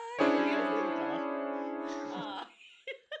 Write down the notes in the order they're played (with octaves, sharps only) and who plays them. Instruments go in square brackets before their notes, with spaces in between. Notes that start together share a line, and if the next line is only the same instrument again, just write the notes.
[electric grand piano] C#4 D4 E4 G#4 C5 C#5